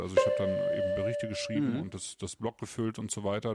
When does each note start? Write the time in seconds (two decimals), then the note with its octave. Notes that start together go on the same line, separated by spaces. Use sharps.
0.17 C5 D5